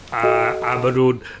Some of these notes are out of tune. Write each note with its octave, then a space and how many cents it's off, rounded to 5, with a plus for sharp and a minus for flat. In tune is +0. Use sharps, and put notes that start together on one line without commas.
F#4 +25 A4 -15 D#5 +0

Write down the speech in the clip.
a, a maen nhw'n